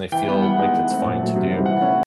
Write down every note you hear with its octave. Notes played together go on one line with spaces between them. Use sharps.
E3 G5
G3 B3
E3 F#5
G#3 B3 D#4
E3
A3 C4
A#2
F#3 A3
C3
E3 G3 C4 D#4
E3 F#5
A3 C#4 E4